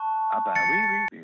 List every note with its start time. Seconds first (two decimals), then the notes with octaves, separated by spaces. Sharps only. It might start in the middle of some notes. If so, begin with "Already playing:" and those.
Already playing: A5 C#6 F#6
0.55 A6 C#7